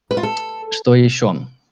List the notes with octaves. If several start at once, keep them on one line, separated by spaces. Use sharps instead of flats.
B4
F4
A4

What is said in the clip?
что еще